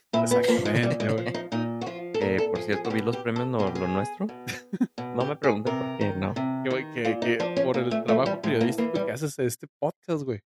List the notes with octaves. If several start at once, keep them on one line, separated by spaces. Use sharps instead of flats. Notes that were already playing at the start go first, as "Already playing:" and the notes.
A#2 E4
B3
F3 A#3
G#3
A#2 G3
G#3
F3
D#4
A#2 D#4
F#4
F3 F4
A4
A#2 A#4
A4
F3 G#4
G#4
F#4
B2 G4
G4
A4
B2 G#4
G4
G#4
B2
B2
G4
G#4
C3 A#4
D#3
C3
D#3
A#2 F4
D#4
F3 D4
C#4
A#2 A#3
A3
F3 A3
G3
A2 G#3
A#3
E3 A#3
G3